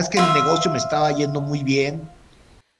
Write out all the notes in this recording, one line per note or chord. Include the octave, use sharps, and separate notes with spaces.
F4 E5